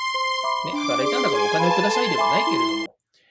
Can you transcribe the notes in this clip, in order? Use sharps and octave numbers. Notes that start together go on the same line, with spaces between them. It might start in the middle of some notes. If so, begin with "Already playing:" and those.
Already playing: C6
C5
E5 B5 D6
D4 D6
G#4 D5 C6
G#4 G#5
B4 F5 A5 B5
A4 C6
E5 G#5 B5 D6
E4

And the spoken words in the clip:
ね、働いたんだからお金をくださいではないけれども、